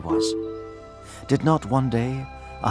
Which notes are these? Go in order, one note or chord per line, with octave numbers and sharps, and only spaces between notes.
E4 A4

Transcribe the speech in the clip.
was. Did not one day a